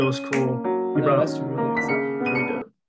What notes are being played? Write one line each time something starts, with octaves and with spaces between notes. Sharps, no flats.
C#4 D#7
A#3
F#3
D#3
C#4
A#3
B6
C#3 C#7
B3
D#7
C#7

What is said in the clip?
it was cool. He No, brought that's really cool. That was really dope.